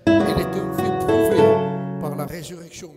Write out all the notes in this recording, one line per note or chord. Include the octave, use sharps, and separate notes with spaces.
E4
E2 C#3 F#3 B3 F#4
F#4
E4 A4
B4
C#3 F#3 E4 A4